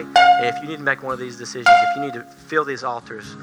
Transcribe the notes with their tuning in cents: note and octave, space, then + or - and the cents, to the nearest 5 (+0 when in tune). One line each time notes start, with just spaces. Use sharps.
F5 +45
F5 +5